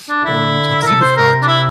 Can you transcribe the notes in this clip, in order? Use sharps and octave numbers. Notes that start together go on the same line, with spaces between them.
D4
D3 E4
A#4
C3 A4
C5
A#4
D4
E4